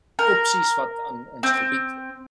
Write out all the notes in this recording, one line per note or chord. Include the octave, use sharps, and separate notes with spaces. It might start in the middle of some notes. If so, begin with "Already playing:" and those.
A#4
C4